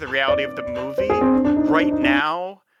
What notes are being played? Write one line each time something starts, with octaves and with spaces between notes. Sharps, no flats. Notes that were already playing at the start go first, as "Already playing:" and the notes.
D5
C5
G#4
C4
D4
D4
D#4
D4
D4
D#4
D4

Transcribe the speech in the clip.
of the reality of the movie right now,